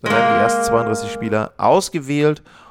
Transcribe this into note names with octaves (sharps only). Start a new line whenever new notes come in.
G#3 A#3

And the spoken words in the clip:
Da werden die ersten 32 Spieler ausgewählt